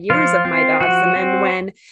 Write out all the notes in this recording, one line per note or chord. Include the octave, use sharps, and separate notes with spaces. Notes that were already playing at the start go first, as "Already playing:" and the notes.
F3 F4
C4
F3 F#4
C4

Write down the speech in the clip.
years of my dogs. And then when